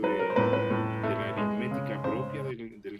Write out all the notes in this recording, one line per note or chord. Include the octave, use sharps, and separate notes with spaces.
F#3 B4
A#4
C5
A2 B4
B4
A2
A3
G#3
C#3
C#3 C5